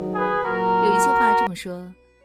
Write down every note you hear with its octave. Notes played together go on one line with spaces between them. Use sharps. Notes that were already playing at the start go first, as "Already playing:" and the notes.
Already playing: G#2 D#3 F#3
G#4 B4
A#2 F#3 F#4 A#4